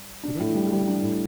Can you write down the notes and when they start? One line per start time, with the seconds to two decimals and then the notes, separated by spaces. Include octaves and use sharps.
0.23 D4
0.40 A2
0.55 G3
0.72 G3
0.88 D4
1.02 A2